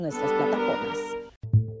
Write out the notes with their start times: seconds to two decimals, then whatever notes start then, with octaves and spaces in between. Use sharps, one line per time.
0.11 G3 B3 D4 A4
0.58 A#4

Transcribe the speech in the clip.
nuestras plataformas.